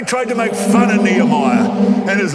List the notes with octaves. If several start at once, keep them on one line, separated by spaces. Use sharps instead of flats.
G3 G#3 A#3 B3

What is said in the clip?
tried to make fun of Nehemiah and his